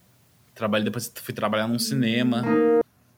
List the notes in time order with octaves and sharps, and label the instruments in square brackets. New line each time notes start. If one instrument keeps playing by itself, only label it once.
[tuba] A3
[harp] A#3 D#4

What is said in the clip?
Trabalhei, depois fui trabalhar num cinema